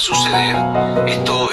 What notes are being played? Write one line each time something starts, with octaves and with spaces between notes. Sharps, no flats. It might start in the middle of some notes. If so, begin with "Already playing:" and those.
B2 G#5 B5
B2 F#5 A#5
F#3 F5 G#5
F#3 D#5 F#5
B2 B4 D#5
B2